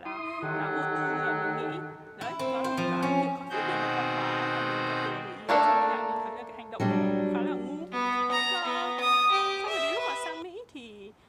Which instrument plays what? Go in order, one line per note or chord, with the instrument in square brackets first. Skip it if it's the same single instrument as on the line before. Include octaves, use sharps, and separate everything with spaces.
[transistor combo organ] E4 C6 D#6
[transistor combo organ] D#3 G4 A4 [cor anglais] F#3
[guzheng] E4
C4
C5
F3
C#4
[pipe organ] B2 D#3 C4 F#4 G#4 G6
[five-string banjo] A3 A#3 D4 A4
[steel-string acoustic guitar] F#3 G3 D4
[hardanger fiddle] B3
A#5
B3
D#6
G4
E5
B4